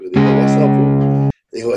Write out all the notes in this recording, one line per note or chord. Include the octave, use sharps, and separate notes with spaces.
C#3 G#3 C#4 G#4